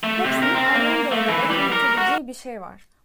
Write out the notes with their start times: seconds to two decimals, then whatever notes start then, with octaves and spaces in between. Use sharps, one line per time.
0.03 A3
0.25 C3
0.43 A#4
0.55 C4
0.74 A#3
1.12 A3
1.29 E3
1.50 G3
1.72 A#4
1.98 F#4